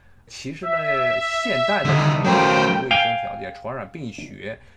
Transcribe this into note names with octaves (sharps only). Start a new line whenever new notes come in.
E5
C2 D3 D#3 D#5
F#3 A3 C#4 A#4 C5 G5
F5 G5 G#5